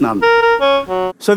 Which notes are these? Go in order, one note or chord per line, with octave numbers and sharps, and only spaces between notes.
A#4
A#4
C#4
F#3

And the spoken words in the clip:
navn. Så